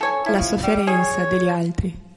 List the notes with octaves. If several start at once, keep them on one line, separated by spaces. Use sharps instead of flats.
A4 C#5 G#5
F3 E4
G3
G#4 C#5